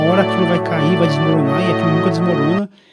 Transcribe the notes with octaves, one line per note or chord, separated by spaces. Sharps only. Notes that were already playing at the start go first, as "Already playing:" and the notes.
Already playing: A2 F#3 A3 D5
D5
D#5
D#5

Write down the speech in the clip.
hora aquilo vai cair, vai desmoronar e aquilo nunca desmorona.